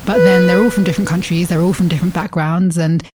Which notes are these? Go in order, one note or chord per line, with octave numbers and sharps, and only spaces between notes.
B4